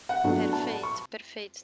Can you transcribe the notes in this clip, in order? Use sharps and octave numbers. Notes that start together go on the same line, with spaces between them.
F#5
A2 F#3 B3 D4
A5
C#6